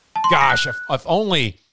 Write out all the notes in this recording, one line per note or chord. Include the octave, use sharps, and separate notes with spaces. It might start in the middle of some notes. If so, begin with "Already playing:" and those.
A5
C6
G#5
A#6
F#6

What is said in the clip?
Gosh, if, if only,